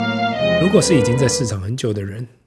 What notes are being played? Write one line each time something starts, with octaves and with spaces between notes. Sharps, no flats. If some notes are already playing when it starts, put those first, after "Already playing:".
Already playing: A2 F#3 A#3 F5
E2 C3 F3 G#3 C4 D#5
D#2 D3 G3 A#3 B4